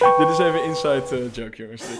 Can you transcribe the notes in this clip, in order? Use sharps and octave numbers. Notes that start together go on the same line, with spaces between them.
B4 G5 C#6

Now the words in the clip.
dit is even inside eh, joke, jongens.